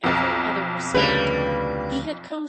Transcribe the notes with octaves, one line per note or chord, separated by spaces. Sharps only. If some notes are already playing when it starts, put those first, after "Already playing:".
B1 F2
D2 C#3 G3 A#3 B4